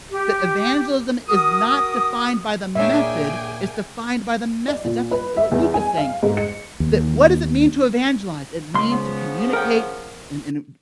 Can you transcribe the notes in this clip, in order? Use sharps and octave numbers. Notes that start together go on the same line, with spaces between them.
G4
F#4 A#4 D#6
A#2 A#3 D4 G#4 C#5 E5 G5 G#5
D5
A#2
B4
E5
E2
G#5
F5
G#2
C#7
D#2
C#2 C6
C#3 F3 B3
A#4 G5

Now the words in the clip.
that evangelism is not defined by the method, it's defined by the message. That's what, what Luke is saying here. That what does it mean to evangelize? It means to communicate in, in